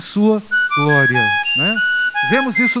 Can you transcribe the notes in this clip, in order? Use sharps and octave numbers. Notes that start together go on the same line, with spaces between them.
F#6
D6
G#6
G#5
F7
F#6
G#5
C7